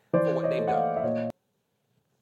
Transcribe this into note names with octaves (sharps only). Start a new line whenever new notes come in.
E3 C5 D5
C#5 D#5
A3
F#5
D#5 F5
E5
A#2 C#5 D#5